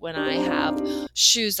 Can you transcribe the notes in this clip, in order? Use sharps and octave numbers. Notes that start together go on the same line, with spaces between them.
D4 G4
C4
D4 D#4
F4
D#4
G4